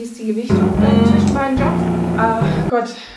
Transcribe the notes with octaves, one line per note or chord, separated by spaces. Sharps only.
E2 G2 F#3 G#3
C#2 F#2 G#3
E2 A#2 F3
F1 D#3 E3 G3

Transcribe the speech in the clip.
ist die Gewichtung Mm. zwischen beiden Jobs? Ach Gott,